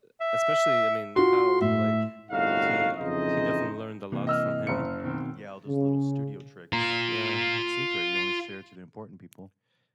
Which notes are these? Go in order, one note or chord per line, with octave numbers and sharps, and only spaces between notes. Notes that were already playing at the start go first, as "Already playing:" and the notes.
E5
F4 F#4 C6
A2 E5
G1 C2 A2 D#4 F#4 F5
F2 C#3 E3 D#4 C5 D#5
C3 E3 A#3
D#5 E6 F6
F#1 C#7
B2 D#3 C4
C#3
F4 A#5